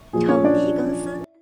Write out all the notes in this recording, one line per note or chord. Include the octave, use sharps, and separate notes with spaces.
A#2 F3 G#4
C#4 C#5
D4 D5